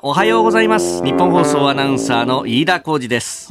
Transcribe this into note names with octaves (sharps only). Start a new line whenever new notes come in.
F2 F4 C#5
C#4 G4
D3
A1